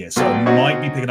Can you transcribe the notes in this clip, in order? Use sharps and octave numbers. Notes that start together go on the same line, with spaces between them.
B1 F4 F#4 A4 D5 G5
C4 C#4 D#4 F#4